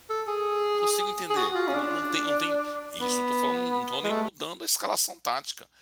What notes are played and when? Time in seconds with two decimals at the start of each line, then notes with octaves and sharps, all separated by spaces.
0.10 A4
0.28 G#4
1.30 G#4
1.37 F#4
1.55 F4
1.68 C#4
1.74 D4
3.01 B3
4.04 G#3
4.11 A3